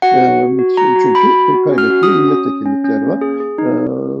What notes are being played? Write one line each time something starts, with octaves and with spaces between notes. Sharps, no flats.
F#4 F#5
F#4
F#4
F#4
F#4 A#5
F#4
F#4 B5
F#4
F#4
C#4
F6
F#4
D#6
C#4
C#4
C#4
C#4
C#4
A#3
G#4
G#4
D#4